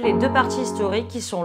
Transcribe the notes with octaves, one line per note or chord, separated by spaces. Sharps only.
F#2 A#3 G#4 A5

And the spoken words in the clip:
les deux partis historiques qui sont